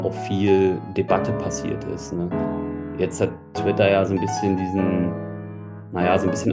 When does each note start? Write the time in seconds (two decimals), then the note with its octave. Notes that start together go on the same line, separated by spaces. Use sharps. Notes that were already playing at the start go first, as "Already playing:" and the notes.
Already playing: A2 F#3
0.17 F#5
0.47 G#5
1.08 D2 C#3 G#3 D5
2.31 E2 D3 G#3 E5
3.55 G#2 E3 G#3 F#5
4.17 A5
4.28 F#5
4.36 G#5
4.58 G#5
4.77 G#2 E3 G#3 D5
6.00 F#2 E3 G#3 D5
6.10 C#5
6.28 C#5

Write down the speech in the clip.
auch viel Debatte passiert ist. Ne? Jetzt hat Twitter ja so ein bisschen diesen, naja, so ein bisschen